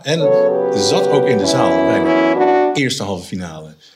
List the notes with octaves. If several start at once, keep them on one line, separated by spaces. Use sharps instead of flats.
C#3 F#3 B3 A4 C#5
G4 B4
F#2 E3 B3 C#4 E4
C#4 E4
D4 F#4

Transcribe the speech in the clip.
En zat ook in de zaal bij de eerste halve finale